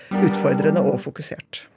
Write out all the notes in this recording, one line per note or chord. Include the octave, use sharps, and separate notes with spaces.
G3 B3 D4 A#4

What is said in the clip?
utfordrende og fokusert.